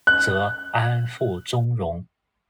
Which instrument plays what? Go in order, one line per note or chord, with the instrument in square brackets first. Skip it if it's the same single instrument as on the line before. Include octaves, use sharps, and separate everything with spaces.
[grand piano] F#6